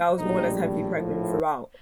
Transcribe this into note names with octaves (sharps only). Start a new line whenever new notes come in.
A#1 A2 G3 D#4
A#1 A2 F3